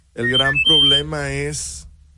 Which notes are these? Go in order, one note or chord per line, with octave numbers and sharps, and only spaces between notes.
A#6
G7
A6
E7
G7